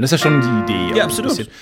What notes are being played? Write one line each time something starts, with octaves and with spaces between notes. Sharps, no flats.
A#2 A3 F4 D5 F5 A#6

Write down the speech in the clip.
Das ist ja schon die Idee. ein absolut.